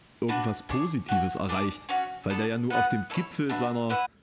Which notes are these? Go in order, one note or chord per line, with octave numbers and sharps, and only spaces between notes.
D4 F#4 B4
D4 G#4 C#5 G#5
F#4 C#5 G#5
D4 G#4 D5
C#4 F#4 C#5
B3 D4 A4
B3 F#4 B4 F#5
E4 A4 C#5
D4 F#4 B4 E5
E4 B4 F#5